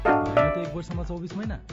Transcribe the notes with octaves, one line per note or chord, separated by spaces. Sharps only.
D4 F#4 A4 D#5 F5
D5 E5